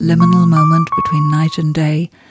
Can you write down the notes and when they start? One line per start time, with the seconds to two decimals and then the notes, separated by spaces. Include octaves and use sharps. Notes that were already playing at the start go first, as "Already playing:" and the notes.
Already playing: B2 A3
0.20 C#6
0.57 D6
0.92 C#6